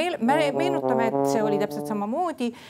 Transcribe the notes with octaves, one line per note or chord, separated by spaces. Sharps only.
D3
C#3
C3
C#3
D3
D3